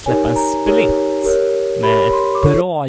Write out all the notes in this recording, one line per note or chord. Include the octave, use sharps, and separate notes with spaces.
D#4 G4 A#4 C#5 G#5
A#5
D#4 G4 A#4 C#5
G4 A#4 C#5
G4 A#4 C#5 B5
C6
D6
F4 A4 C#5 C#6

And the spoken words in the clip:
släppa en split med ett bra